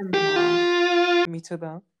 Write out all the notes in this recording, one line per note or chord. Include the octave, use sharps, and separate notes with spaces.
G4
F4